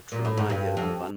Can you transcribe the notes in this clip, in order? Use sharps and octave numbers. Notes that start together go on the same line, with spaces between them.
A#2
A2
G#2
G2
F2